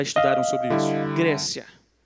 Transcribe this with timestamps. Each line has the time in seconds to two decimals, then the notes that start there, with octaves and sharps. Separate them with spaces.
0.16 D#5 F5
0.70 D3 G3 E4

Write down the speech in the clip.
estudaram sobre isso. Grécia.